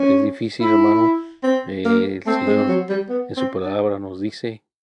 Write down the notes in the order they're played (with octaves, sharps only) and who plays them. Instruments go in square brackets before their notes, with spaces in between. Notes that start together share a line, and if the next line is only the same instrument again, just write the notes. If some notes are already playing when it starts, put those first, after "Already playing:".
Already playing: [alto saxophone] C#4
[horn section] E4
[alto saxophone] C4
A#3
[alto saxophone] A3 [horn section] C4
[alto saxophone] G#3
F#3
G3
B3
C4
D4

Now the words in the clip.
Es difícil, hermano. Eh, el Señor En su palabra nos dice,